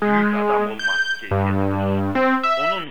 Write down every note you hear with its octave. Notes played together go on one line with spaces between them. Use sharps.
G#3
G6
G2
C4
E5